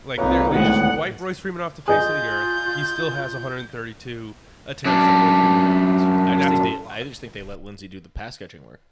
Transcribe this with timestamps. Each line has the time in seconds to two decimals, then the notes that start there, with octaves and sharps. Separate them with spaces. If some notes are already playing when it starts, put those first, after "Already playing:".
0.18 C2 F2 A#3 C4 D#4 F4 B4 C#5
0.53 D2 A2 D#3 G#3 A3 B3 F#5
1.88 F4 G#4 D#5 G6
4.86 F#2 D4